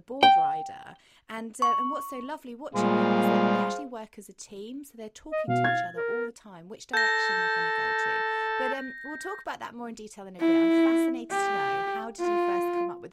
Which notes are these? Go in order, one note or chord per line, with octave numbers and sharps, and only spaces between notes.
G5
C#6
A#2 G3 G#3 G#4 C5 F5
D#5
B2 F5
G#6 A6
A#4
A4 G6 A#6
E4
G4
F4